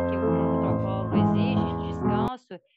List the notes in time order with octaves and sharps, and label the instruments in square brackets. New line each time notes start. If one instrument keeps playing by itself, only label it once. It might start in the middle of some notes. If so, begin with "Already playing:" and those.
Already playing: [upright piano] F2 C5
E3 A3
A1
G#2 E3 G#3
E2
B2 G#3